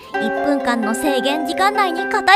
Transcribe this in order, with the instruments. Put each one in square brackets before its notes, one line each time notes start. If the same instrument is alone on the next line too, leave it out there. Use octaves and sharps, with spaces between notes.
[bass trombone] C#4 [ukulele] G4
[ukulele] F5
[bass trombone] C4 [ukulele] C#5
[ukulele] G4
G4
F5
C#5
G4
G4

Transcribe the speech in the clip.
1分間の制限時間内に語り